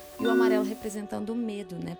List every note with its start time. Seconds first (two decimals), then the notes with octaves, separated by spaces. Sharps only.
0.19 C4
0.25 F#4
0.31 C4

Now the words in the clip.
e o amarelo representando o medo, né?